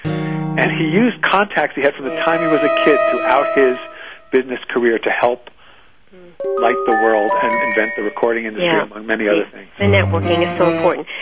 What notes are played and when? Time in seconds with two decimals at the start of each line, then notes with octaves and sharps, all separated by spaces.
0.05 D#3 F#3 F5
2.07 E4 D#5 E5
6.40 G4 C#5
6.57 D#6
6.88 G5 A6
7.29 D5 B5
7.51 A#6 C#7
7.67 A#6 D7
9.82 G2
10.23 F3
10.60 E3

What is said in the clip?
And he used contacts he had from the time he was a kid throughout his business career to help light the world and mm-hmm. invent the recording industry, yeah. among many other things. The networking is so important.